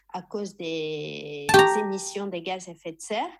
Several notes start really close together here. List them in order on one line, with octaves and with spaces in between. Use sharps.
A5 G4 A#5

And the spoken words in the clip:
à cause des émissions de gaz à effet de serre.